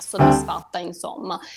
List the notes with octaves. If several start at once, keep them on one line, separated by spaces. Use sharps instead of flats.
D2 D3 G3 C4